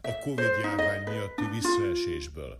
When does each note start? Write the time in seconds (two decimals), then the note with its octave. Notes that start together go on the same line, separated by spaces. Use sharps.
0.04 E5
0.38 C5
0.64 D#4
0.78 D#5
1.07 B4
1.38 D4
1.64 F4